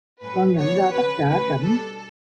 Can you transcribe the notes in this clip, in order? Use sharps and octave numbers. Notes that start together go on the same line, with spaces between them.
A2 F#3 C#4 B4
E3 B3 D4 C#5
D3 F#3 C#4 B4
B2 A3 C#4 B4
B2 G3 D4 A4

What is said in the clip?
con nhận ra tất cả cảnh